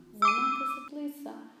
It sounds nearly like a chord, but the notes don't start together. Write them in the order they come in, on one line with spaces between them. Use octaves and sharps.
E6 D6 D#7